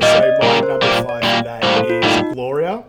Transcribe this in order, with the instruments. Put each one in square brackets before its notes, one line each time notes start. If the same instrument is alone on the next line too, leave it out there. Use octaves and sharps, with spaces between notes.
[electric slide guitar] A#2 G3 A#3 [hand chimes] D#5
[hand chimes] D5
[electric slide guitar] A#2 G3 A#3 [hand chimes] A#4
[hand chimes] C5
[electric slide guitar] A#2 G3 A#3 [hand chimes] D5
[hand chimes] D5
[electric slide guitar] A#2 G3 A#3
[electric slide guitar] A2 G3 A#3 [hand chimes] C5
[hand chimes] A4
F4
[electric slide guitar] A2 G3 A#3 [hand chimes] D#4